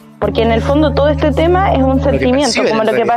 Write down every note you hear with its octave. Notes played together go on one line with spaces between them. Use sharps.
D#2 C#4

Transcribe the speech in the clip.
Porque en el fondo todo este tema es un sentimiento, perciben, como lo que realidad.